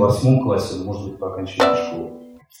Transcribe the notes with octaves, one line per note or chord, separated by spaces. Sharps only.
B3 D5 E5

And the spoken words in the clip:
восьмом классе, но, может быть, по окончании школы.